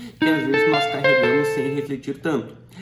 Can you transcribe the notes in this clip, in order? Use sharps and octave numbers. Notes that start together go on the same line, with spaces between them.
D#4
A4
F5
C5
A4